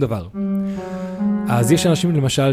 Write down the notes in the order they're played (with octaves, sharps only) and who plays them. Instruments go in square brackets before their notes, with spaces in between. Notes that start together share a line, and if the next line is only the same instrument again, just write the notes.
[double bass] G3
F#3
G#3
F#3